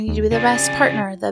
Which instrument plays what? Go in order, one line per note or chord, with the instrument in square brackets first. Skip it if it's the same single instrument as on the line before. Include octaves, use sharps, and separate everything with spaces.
[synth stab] D#2
[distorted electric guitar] C#3 C4 [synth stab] F4 [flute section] D5 G#5 D#6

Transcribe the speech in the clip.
need to be the best partner, the